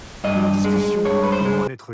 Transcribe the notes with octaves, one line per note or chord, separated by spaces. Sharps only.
G2 D#5
G#3
G2 C#5
B4
C5
G#3